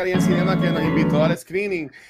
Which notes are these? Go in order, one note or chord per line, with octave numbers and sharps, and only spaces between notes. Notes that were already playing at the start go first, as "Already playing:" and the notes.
E2 D3 F#3 A3 C#4 C#5
D5
C#5
C#5
A4
E2 D3 F#3 A3 C#4 B4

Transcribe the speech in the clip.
había en cinema que nos invitó al screening,